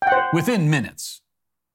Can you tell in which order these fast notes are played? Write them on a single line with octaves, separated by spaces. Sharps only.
G5 F#5 C5